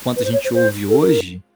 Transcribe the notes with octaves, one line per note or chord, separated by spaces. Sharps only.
B4
C5
C#5
C5
C5
A4
A#4